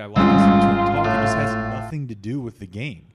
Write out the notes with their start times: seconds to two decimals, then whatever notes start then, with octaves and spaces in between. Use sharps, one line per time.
0.16 G#1 G#2 G3 C4 C#4 F4
1.05 A2